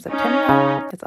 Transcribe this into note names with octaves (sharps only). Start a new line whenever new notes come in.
C#4 D#4
C#3